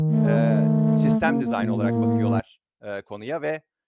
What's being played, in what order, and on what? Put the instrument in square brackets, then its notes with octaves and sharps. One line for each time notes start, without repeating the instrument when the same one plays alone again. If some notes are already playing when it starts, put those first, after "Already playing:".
Already playing: [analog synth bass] D#3
[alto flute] A3
G#3
A#3
A3
A3
[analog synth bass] C#3 [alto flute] A#3
[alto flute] A#3
A#3
[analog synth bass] A#2 [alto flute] A3
[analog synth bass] A2 [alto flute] A#3
[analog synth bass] A#2
A2